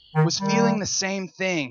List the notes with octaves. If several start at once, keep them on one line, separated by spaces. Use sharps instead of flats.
D#3
D#3 G3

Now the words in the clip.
was feeling the same thing.